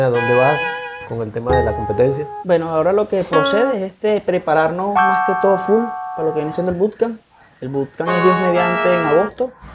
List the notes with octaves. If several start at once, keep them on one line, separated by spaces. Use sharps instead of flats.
B4 G#5
D#2 G#4 A#6
C#4
F#5 A5 C#6 D6 E6 G6
G#3 F#4 C#5
A#3 E5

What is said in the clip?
¿A dónde vas con el tema de la competencia? Bueno, ahora lo que procede es este, prepararnos más que todo full para lo que viene siendo el bootcamp. El bootcamp es Dios mediante en agosto,